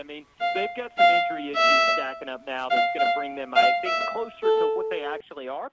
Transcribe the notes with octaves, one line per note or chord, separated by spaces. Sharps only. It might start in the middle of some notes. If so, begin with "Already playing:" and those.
F5
F5
E5
F5
F5
F5
E5
A4